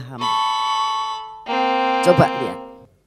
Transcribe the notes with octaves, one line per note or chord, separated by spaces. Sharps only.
A4 B5 C#6
A#3 C4 G5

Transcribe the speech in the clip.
hamba. Coba lihat.